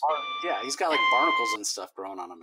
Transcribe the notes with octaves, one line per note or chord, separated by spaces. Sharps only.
D6
C6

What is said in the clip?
bar- yeah he's got like barnacles and stuff growing on him.